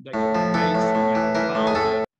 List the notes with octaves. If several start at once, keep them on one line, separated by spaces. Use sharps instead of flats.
A2
F3
E3 A4
A2
A2
E3
E3 A#4
A2
G#4
A2 A4